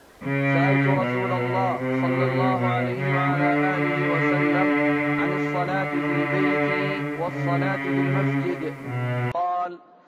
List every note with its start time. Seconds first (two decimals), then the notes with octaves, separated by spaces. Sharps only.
0.24 C#3
1.01 B2
1.80 C3
2.59 B2
2.98 C#3
3.36 D3
5.72 D3
7.28 C#3
8.85 B2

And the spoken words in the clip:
سألت رسول الله صلى الله عليه وعلى آله وسلم عن الصلاة في بيتي والصلاة في المسجد. قال